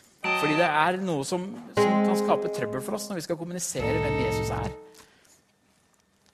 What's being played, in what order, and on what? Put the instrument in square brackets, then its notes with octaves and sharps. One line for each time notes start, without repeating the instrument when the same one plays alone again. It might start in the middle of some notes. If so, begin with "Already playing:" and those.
[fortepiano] F#3 [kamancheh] D#5 G5 [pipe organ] A5 [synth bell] D7
[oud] G#3 C4
[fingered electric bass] C2 A2 [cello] D#4 A4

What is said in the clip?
Fordi det er noe som, som kan skape trøbbel for oss når vi skal kommunisere hvem Jesus er.